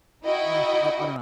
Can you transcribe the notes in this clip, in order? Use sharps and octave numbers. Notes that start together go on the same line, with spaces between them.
D#4 E4 F#4 D#5 G5